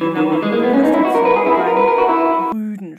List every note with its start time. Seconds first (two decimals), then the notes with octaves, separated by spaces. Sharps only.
0.01 E3
0.17 D#3
0.32 E3
0.43 G#3
0.52 A#3
0.63 B3
0.73 C#4
0.84 D#4
0.94 E4
1.05 F#4
1.15 A#4
1.25 B4
1.36 G#4
1.46 E4
1.57 F#4
1.67 A#4
1.77 B4
1.88 A#4
1.98 F#4
2.09 E4